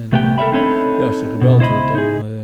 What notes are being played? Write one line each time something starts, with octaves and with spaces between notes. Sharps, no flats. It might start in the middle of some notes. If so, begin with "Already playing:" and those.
C2 A3 B3 G4 G5
A4 A#4 C#5 E5 B5
C4 D4 D#4 A4 C#5 B5
B2
C#2 E4 C5 D#5 B5
D#4 G#4